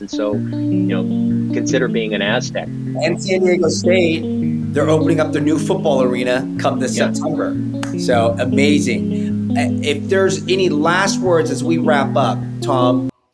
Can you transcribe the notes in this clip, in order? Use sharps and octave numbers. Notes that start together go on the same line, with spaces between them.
D4
A#2
D4
F#3
A#3
A#3
A#2
D4
E3
A3
A3
C3
C3
C3
C3
A3
G3
G3
G#2
A#3
A#3
A#3
D#3
G#2
D#3
C#4
C#4
D#3
G#3
G#3
C#4
C#4
F3
A#2
A3
A3
C#4
C#4
A#2
C#4
F3
G#2
G#2
G#3
F3
G#3
G#3
G#2
B3
G#3
G#3
G#3
D#3
B3
G#3
D#3
B3
B2
B3
B3
G#3
B2
B2
B2
F4
C4